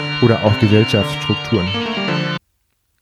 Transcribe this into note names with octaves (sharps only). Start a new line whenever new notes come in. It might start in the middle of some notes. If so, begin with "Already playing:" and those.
Already playing: D3 A#4
C3 A#4
A4
A#4
D3
A#4
A4
A#3
A#4
A3
G3 A#4
D3 F3 A4